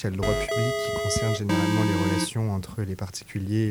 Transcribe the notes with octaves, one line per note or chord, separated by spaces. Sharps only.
G1 G#4 E5
G#4 E5
F3 D#4 E4